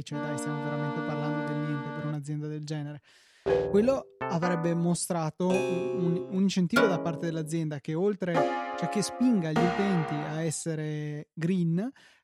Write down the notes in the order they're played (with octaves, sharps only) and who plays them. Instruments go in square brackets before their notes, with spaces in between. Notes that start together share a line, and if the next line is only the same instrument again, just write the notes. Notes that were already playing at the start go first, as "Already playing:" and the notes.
[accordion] A#3 D4
[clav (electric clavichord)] A#1 D#2 G#5 [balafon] G4 B4
[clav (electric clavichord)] C3 A4
B3 D4
[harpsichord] C3 G#5 [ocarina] F#4
[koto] E3 G#3 C#4 A#4 B4 F#5
[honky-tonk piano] C4 C#4 F4 G#4 D5
C#2 G#3 A#3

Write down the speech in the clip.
Cioè dai, stiamo veramente parlando del niente per un'azienda del genere. Quello avrebbe mostrato un, un, un incentivo da parte dell'azienda che oltre, cioè che spinga gli utenti a essere green,